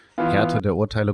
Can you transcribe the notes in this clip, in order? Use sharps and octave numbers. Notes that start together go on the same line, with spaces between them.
E3 B3 F4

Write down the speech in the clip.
Härte der Urteile.